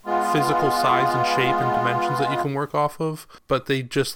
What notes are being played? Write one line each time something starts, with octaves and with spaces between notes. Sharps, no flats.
G#3 B3 F4